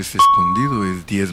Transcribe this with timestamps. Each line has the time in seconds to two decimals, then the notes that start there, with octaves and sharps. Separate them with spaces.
0.19 C#6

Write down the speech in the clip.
es escondido es 10